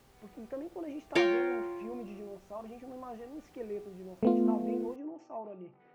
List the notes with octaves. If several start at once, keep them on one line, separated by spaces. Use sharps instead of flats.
F4 C#5 G5 A#5
A3 B3 F4